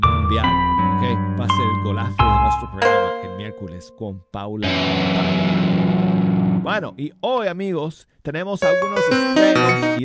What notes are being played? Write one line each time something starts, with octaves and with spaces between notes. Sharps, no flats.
E2 A#2 D3 D6
D#1 F3 C4 B5
G2 F#3
C6
C2 A2 C3 G#5 C6 E6
A#3 C5
F#2 E3
C#5
C#6
B4
C4
D#4
B2
C#7
D#4